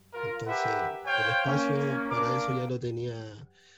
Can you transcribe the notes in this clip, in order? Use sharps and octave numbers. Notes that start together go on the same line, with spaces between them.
F4 A#4
G4 A#4 B4 E5 F#5
C5 C#5 F5 G5
A#3 C#4
A#3 D4 A#4 F5 D6